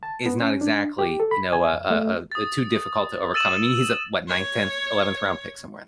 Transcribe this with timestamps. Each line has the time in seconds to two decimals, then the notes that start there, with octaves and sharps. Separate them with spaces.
0.03 A5
0.26 B3
0.40 C#4
0.61 D4
0.99 G4
1.20 A4
1.31 B5
1.53 G#5
1.73 F2
1.90 A3
2.32 D#6 A6
3.34 E6 A6 D#7 E7 F#7
4.28 C#5